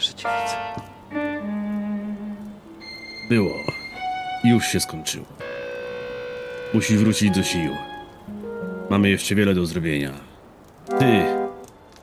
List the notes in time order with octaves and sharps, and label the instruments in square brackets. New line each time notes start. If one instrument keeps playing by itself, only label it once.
[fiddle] A3 [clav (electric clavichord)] A#4 D5 F5
[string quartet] D4
G#3
[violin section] C7
F#5
[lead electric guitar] B4 C#5
[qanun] F3 F#3 D4 [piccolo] G#5
[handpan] G#3
A#4
F#3
B3
[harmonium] G#3 B3 G4 F5